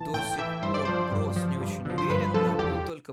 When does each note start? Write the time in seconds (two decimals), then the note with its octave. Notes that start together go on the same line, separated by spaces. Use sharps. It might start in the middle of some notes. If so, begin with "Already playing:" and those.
Already playing: E3 A5
0.14 A2 G5
0.38 E3 E5
0.63 G2 C5
0.74 D5
0.85 F3 C5
1.12 G2
1.36 F3
1.61 G2
1.85 D3 F3
1.98 C5
2.10 G2 B4
2.34 D3 F3 A4
2.58 E2 G4